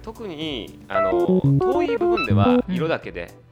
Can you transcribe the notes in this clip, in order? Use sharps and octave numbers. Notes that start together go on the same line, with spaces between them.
E5
F4
F#3
C#3
F#4
F4
A#4
F4
E6
G#2
B3